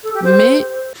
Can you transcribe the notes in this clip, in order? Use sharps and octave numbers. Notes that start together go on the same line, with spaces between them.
A4
G4
C5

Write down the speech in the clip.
mais